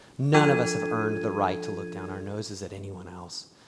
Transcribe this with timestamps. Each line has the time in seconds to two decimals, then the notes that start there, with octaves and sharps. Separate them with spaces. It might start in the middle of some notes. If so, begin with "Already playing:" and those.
0.34 F3 D4 F4 A4 G#6 D#7